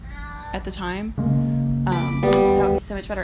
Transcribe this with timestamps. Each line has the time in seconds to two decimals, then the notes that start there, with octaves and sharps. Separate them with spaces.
1.18 C#3 G#3 A#3
1.92 B5 D6
2.23 G3 B3
2.49 D2